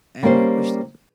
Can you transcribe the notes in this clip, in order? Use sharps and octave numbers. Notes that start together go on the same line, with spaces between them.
G3 A#3 C#4 G4 C5